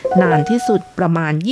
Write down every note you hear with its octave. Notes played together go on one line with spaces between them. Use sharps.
C5
F#5
C5
A#4
F#5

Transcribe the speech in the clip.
นานที่สุดประมาณ